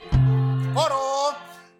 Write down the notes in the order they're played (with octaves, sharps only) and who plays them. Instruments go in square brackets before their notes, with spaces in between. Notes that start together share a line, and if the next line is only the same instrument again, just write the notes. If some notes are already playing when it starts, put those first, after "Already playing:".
[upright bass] C3 C4